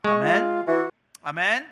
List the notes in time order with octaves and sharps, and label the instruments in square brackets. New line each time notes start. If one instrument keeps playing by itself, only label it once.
[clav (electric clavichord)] G#3 [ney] C#6
[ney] F4
[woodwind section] E3 [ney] F#4